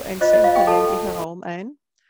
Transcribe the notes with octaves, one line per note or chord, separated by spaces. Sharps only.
F4 C5 D#5
D#5
F4 F5
G4 G5
A4 A5